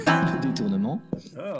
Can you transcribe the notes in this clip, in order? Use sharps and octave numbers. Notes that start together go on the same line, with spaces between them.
E3 F#3 C4 E4 B4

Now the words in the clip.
le détournement.